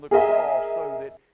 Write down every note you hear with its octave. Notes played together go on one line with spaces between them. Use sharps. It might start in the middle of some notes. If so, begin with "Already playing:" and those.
G#4 A#4 D#5 E5